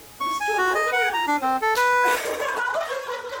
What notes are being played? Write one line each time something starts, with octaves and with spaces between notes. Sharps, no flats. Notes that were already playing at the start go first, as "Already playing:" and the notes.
C#6
G#5
F#4
D#5
F#5
A#5
D4
C4
A4
B4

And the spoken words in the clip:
私今日誕生日なんです。突